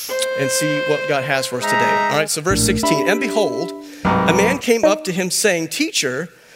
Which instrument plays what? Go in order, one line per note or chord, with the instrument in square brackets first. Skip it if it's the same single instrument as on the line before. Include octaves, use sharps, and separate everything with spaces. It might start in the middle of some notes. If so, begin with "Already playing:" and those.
[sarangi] C5
[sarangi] G#3 [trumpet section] D#4 E5 A#5
[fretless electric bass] A#1 A2 D4 [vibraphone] A3 A#4
[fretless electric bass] D4 [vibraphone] G4 [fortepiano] E5 B5
[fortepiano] C2 G#2 [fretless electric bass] F#3 [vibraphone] B4 A#5
[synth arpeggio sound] D#4